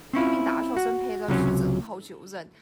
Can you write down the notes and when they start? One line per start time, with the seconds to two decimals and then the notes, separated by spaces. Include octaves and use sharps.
0.13 C4 C#4 E4 F4
0.77 F#4
1.28 C#2 C3 F#3 C#4